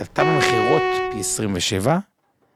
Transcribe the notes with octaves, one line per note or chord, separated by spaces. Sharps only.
F#4